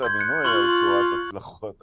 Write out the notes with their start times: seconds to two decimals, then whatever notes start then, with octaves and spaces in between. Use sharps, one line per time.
0.03 C6 G6 G#6
0.19 F#6 C#7
0.44 F4 C6 C#6 F#7